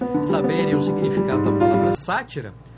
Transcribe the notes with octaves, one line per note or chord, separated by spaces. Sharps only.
B3
D3
G3
B3
G3
D3
G3
G3
G3
G#2
G3
F4
G3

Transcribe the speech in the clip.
saberem o significado da palavra sátira?